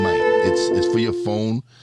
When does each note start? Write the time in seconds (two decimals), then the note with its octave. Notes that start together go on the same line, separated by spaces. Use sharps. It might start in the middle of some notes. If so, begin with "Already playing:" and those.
Already playing: F4 A4
0.19 B4
0.45 F4
0.71 F4